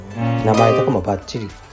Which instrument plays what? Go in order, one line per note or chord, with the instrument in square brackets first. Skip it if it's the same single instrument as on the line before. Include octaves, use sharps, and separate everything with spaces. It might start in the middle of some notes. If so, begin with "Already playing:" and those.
[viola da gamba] A#2 C#4
[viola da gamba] C4 [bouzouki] G4 D#5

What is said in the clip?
名前とかもバッチリ